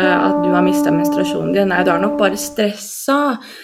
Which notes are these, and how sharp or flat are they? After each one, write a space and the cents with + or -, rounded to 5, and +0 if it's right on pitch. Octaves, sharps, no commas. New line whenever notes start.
D4 +0
D4 -10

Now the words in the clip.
At du har mista menstruasjonen din. Nei, du er nok bare stressa.